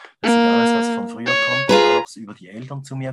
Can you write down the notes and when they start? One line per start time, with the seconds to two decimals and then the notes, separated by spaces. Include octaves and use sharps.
0.24 A#3
1.26 C#5
1.69 F4 G#4 B4 A#5